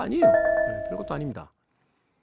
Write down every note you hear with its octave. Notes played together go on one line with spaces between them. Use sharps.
C#4 E4 B4 E5
D#5
D#5
D#5